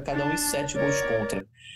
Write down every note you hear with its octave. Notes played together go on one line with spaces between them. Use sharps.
D4 A5
A#4 C#5 D5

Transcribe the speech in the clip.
cada um e 7 gols contra.